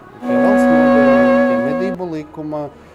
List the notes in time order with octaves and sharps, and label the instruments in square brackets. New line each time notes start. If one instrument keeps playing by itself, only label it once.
[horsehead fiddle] B3 C#5